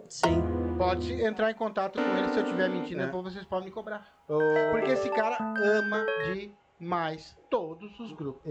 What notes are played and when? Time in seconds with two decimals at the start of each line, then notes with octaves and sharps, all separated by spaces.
0.23 E2 G#2 E3 B3 F4 D#5 E5 A#5
1.97 B3 C4 D4 A4 A#4
4.40 G6
4.56 E5
4.68 A4
4.82 G4
4.96 D5
5.12 A5
5.40 A3
5.56 G6
5.77 G6
5.94 A4
6.08 C#5
6.20 A#6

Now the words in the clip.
Sim. Pode entrar em contato com ele se eu estiver mentindo, É. depois vocês podem me cobrar. O- Porque esse cara ama demais todos os grupos.